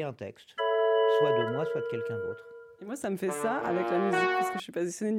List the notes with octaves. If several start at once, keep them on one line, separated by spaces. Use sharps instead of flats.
A4 C#5 E5 B5
A#4
D3
A#2
F#4